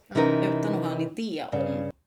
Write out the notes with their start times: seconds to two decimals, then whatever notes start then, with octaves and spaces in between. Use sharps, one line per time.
0.15 C3 E3 C#4 D#4 A#4
1.52 G2 C#3